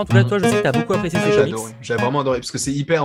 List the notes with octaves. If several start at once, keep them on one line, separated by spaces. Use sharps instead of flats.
A#2
A#3
G#3
A#3
G#3
G#3
G#3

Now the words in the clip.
En tout cas, mm. toi, je sais que tu as beaucoup apprécié ces ah, comics. J'ai vraiment adoré parce que c'est hyper.